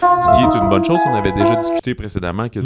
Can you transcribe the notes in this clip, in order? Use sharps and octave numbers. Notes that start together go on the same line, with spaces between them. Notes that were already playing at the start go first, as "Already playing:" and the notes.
F4
E5
D#4
E4
G#5
B4
E4